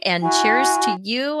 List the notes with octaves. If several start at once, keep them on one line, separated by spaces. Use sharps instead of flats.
E4 F#4 G#5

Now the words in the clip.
And cheers to you.